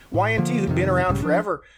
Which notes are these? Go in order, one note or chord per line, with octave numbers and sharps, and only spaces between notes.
A2
D3 F3 A#3
F2 C3 D#3
B1 G#2 C#3 G3
F3 D4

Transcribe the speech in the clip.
Y&T, who'd been around forever.